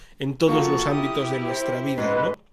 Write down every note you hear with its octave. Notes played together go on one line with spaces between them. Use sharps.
F3 A#3 F4 F#4 A4 C#6
E4 G4 D#6
C5
G#2 B4 D#5